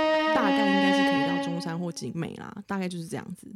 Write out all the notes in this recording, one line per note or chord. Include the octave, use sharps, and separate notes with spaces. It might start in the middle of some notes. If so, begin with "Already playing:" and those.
Already playing: D#4
C#4